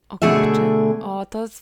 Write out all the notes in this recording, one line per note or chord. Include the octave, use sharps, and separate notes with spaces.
B2 D3 A3 G#4 E5